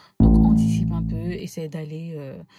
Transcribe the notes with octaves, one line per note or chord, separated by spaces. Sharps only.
A1